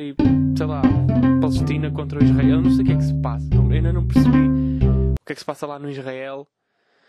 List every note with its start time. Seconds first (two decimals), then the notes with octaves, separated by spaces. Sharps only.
0.19 D4
0.24 F2 D3 C4
0.83 C4
0.90 F2 D4
0.95 C3
1.09 A3
1.15 B3
1.23 C4
1.55 E2 D3
2.20 D2 C3 C4
2.42 C4
2.65 C4
2.86 D2 D3
3.51 C2 B2
4.16 D2 D3 C4
4.25 B3
4.33 C4
4.81 C2 C3